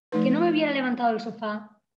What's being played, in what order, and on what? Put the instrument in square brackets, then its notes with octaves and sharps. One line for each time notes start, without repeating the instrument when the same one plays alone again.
[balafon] F3 A3 D#4 B4